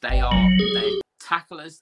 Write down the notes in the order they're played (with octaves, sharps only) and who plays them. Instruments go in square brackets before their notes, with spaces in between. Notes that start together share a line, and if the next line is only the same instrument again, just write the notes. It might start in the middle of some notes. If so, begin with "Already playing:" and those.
[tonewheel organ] G1
F#3
G#4
G4